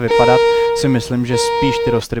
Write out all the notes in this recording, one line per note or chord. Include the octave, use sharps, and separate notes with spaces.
A#4
A#4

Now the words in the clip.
vypadat, si myslím, že spíš ty rostry